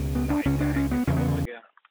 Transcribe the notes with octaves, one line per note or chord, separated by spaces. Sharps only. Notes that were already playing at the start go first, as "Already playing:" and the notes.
Already playing: C#2 B2
B3
D4
C#2 C#3 C#4
D4
C#4
B3
E2 C#3 C#4
B3
D3